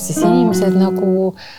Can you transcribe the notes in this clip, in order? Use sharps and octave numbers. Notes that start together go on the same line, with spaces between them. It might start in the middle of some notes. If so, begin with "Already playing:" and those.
Already playing: F#2
D#4
F3 F4
F#3 F#4